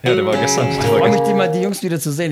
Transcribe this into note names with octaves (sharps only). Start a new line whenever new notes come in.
F#3 F#5
C#3
C#3
A#3